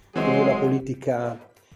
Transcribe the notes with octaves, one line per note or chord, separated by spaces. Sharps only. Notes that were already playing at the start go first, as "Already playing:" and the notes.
E3 F#3 G#3 C4 C#5 C6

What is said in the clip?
quindi una politica